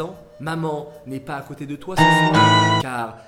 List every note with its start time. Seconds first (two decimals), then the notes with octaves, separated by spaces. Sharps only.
1.98 D#3 E3 A#5
2.35 A2 B4 B5